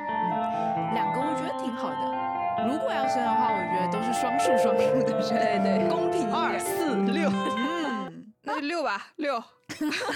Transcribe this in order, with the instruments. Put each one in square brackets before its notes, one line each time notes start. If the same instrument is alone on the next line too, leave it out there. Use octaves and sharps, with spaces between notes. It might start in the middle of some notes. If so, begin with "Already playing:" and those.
Already playing: [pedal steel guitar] D4 [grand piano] A#5
[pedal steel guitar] A3 [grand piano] A5
[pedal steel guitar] A3 [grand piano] F5
[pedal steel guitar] E3 [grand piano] G5
[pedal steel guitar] E3
[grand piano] A5
[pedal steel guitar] D4
C4
C4
C4
[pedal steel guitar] C4 [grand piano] A5
[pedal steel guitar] F4 [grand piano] G5
[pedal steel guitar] F4 [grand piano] F5
[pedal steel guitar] A3 [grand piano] E5
[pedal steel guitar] A3
[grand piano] G5
[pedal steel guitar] D4
[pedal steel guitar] A3 [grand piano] A5
[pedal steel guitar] D4
[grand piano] A5
[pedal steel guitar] F3
[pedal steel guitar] A4 [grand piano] G5
[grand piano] F5
[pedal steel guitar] D4
[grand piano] F5
[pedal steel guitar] A4
[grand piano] C5
[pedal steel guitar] A3 [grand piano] A#4
[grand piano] C5
[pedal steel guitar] D3
A3
[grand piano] E5
[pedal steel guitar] D4 [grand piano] F5
[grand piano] E5
[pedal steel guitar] G3
[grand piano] A4
[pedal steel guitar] E3
[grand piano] F4
[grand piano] F4 [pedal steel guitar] A4
[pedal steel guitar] A#3
A4
[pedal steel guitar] D4 [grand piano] G4
[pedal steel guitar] G3
G3
C5
C5
C4